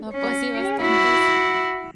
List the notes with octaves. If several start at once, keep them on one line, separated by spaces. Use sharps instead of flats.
C#4
E4 F#4